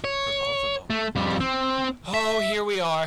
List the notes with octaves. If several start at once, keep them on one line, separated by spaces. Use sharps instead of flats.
C#5
A3
F2 G3
C4
E5